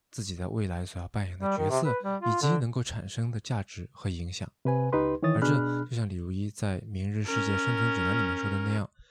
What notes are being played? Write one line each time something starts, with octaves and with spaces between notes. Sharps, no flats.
G3
D#3
C3
B4
G3
F4
D3
C3 B4 G#5
C#2 D#4 G4 B4 C6
D#3 E3 E4 C#5 D#6 A6
B2 D4 G#4 B5 F6 F#6
C#4 A#4